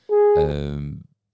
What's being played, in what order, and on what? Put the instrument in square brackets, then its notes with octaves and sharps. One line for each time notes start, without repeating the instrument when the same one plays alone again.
[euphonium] G#4